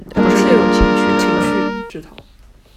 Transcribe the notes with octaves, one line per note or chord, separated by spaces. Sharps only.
G3 A#3 D4 F4 G#4 A#4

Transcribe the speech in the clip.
不是那种情趣的情趣指套。